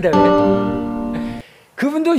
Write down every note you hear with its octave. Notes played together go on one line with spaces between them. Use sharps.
G3 D4
A#2